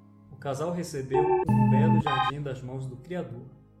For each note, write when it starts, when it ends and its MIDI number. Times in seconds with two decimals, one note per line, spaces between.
1.14 1.43 66
1.14 1.43 79
1.14 1.43 81
1.49 2.00 47
1.49 2.00 56
1.49 2.00 81
2.07 2.30 79
2.07 2.30 80
2.07 2.30 84
2.07 2.30 87
2.07 2.30 91
2.07 2.30 94